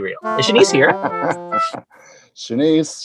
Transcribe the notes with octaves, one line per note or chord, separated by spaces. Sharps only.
A3 F4
G3
F3 G4
G3
F3 A4
E5